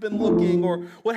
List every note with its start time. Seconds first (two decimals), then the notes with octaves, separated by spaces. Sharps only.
0.12 G#3
0.20 A3
0.29 F3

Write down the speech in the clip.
been looking, or what